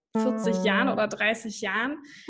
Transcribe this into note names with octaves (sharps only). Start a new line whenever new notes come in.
A3
F#3
G3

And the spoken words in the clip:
40 Jahren oder 30 Jahren.